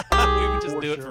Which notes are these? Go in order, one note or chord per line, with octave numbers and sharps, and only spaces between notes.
C2 G4 G#4